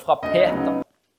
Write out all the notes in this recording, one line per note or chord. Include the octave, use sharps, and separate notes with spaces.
D2 D#5
C#3 F#3 B3 D#4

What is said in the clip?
fra Peter